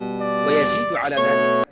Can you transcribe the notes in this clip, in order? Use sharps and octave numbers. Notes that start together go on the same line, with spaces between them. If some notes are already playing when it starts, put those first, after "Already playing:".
Already playing: B2 G3
D5
B2 A3 C#5